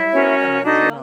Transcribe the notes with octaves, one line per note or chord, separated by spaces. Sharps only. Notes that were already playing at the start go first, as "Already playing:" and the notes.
Already playing: E4 E5
C#4 F#4 A#4 C#5
D4 D#4 F#4 A4 D#5